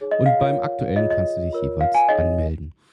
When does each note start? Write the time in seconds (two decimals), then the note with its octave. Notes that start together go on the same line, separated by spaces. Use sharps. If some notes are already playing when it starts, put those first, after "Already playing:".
Already playing: D#4 G#4 C#5
0.11 D#5
0.26 F5
0.39 F4 A#4 C#5
0.96 F4 G#4 C#5 D#5
1.10 D#5
1.53 F4 A#4 C#5
1.81 F5
1.95 G#5
2.09 D#4 G#4 C#5 D#5